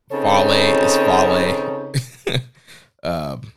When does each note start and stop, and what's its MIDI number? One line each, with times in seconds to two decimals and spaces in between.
0.12 1.98 49
0.12 1.98 60
0.12 1.98 63
0.12 1.98 69
0.12 1.98 71
0.12 1.98 73